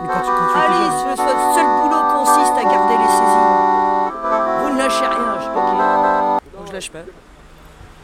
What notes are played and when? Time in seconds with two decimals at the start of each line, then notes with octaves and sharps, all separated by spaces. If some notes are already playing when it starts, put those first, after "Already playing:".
Already playing: B3 F#4
0.08 A4 C5
0.26 G4 B4
1.18 B3 D4 F#4 A4
1.55 F#4
1.90 G4
2.27 G4
2.38 F#4
2.62 G3 D4 F#4
4.05 A4
4.09 A3 C4 E4 G4
4.24 B4
4.31 A4
4.38 G4
4.45 F#4
4.82 G4
5.55 G3 B3 D4 F#4
5.78 C5 E5
6.03 C5 E5